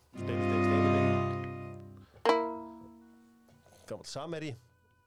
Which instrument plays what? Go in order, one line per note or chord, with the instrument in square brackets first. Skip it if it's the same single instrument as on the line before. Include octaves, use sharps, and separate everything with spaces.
[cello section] G2 C3 G3 F4 D#5
[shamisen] A#3 E4